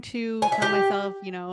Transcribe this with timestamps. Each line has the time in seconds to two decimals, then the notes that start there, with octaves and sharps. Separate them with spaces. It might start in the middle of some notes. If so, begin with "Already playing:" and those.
0.42 G#5
0.52 E5
0.62 G4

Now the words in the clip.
to tell myself, you know,